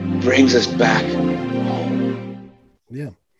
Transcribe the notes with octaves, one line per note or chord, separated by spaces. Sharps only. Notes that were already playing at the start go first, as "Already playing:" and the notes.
Already playing: G2 F3 C4
G4
D#2 D3 F3 C4 F4
A#2 G3 C4 G4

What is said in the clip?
brings us back home. Yeah.